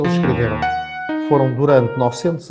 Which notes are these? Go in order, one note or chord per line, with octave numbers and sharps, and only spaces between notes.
F3
D#2
F#5
D#4
A#4